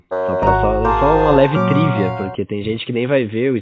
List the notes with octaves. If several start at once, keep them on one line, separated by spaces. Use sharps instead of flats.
F#2
G#1 F#4 A#5
A#3 G#4 C5 A5
F3
A#2 F#3 C#4 D6 F6
F5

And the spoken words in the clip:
só para só, só uma leve trivia, porque tem gente que nem vai ver o